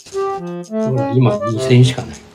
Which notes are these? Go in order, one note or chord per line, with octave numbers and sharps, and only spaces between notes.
G4
F3
A3
C#4
G#3
D5
C3
F2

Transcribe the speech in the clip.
だから今2000円しかない。